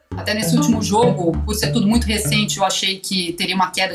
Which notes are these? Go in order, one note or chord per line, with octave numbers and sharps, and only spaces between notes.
F#2
E3
D4
F#2
D3 F#3
D2
D3
D2
D3